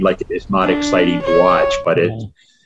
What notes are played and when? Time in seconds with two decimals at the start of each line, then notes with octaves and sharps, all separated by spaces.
0.63 D4
1.24 C#5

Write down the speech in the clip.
Like it's not exciting to watch, but it's,